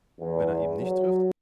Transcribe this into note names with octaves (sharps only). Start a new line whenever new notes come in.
E2
F#3